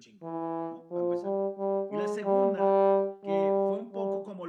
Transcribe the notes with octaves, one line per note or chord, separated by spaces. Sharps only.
E3
F3
G3
G3
G#3
G3
G3
G3
G3